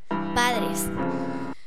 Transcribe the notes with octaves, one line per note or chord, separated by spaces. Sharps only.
G2 E3 G3
G2 E3 G3
F1 F2 C#3 F3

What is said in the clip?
padres.